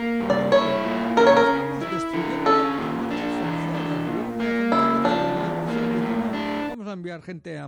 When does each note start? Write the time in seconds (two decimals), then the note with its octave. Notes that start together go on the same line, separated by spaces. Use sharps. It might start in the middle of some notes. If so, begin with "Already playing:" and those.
Already playing: A#3
0.20 G2
0.30 D5
0.52 E4 C#5
0.85 A#2
1.16 C#4 A#4
1.27 C#5
1.37 A#4
1.48 C#3
1.81 E4
2.13 D3
2.46 C#4 A4
2.78 A#2
3.11 D4
3.43 E3
3.74 D4
4.07 A#2
4.40 A#3
4.72 C#3 E4
5.04 F3 D4
5.36 E2
5.68 A#3
6.02 A2
6.33 D4